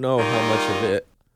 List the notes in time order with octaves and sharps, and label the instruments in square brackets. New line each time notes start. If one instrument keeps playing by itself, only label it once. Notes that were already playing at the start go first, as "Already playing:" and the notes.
[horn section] D#3 G3 A#3 D#4 F4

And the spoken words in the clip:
know how much of it